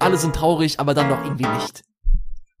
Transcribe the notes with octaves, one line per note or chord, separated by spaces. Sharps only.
C#3 E3 G#4 A#4 B4
E3 A#3 C#4 A4 C#5
G#2 B2 G3 A3 D4